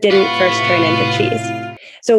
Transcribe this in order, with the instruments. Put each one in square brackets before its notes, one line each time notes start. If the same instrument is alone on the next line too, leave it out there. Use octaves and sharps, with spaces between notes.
[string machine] A2 C3 E4 [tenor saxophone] F4 [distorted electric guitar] B4 F#5 [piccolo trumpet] C#6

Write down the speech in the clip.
didn't first turn into cheese. So